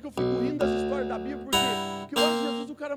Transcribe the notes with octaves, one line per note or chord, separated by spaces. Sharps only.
B1
D2
G2 E4 F#5 G5 A#5
A#3 C4 A#4 C5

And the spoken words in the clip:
que eu fico rindo das histórias da Bíblia, porque, porque eu acho Jesus o cara